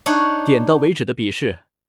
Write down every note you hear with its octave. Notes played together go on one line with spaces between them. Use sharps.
D4 D#4 C#5 F#5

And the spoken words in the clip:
点到为止的比试，